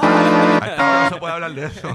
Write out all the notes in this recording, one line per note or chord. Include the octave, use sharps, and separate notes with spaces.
F3 A3 D4 D#4 B4
C#4 F5 A#5 C6